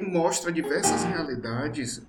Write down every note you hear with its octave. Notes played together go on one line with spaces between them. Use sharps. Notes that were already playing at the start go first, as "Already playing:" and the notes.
C#4 G#4
D#2 A#2 D#3 G4 B4 G#5
G4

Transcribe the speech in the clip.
mostra diversas realidades